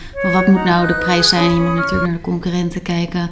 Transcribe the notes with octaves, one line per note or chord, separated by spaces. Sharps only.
C#5
F#4
D#4 F#5 A#5
D#4
D#6 F#6
B4
G#4
C#4 B5 D#6
C#4
C#5 C#6 F6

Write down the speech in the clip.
Van wat moet nou de prijs zijn? Je moet natuurlijk naar de concurrenten kijken.